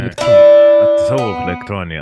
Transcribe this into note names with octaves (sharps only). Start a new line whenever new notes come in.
D4 E4
B3